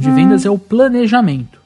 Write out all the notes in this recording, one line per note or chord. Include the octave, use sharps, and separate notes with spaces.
C4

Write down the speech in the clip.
de vendas é o planejamento.